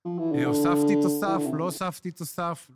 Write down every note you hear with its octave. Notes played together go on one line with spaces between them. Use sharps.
F3
E3
D3
D3
E3
D3
C3